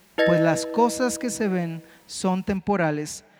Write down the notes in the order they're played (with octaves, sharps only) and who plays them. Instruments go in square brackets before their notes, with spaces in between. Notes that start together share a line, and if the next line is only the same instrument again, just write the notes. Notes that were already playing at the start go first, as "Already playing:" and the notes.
[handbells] E4 B4 D#5 A6 A#6